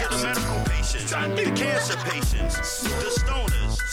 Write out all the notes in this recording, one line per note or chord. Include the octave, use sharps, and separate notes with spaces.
B2
G3
G2
D5
E4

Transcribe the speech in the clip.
medical patients, To the cancer patients, the stoners,